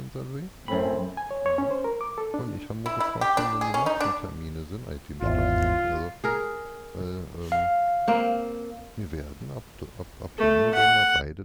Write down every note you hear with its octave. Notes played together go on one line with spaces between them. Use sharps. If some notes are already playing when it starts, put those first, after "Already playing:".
F#2 A2 C4 C#4 B5
G#5
C#5
C#5
C#4
C5
A#4
D6
A4
D4
E4
E4
G4
D4
G#4
C#4
D#4
D4
G#1 E2 F4
G#4 A#4
F5
A#3 C4
A3
F#5